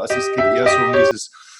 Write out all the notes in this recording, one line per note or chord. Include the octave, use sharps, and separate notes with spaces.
G4 D#5
G4 E5
G4 D#5
G4 C#5